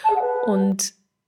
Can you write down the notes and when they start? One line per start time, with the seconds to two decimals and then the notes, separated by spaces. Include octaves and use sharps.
0.04 A5
0.10 G#4
0.15 F#5
0.21 B4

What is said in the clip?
Und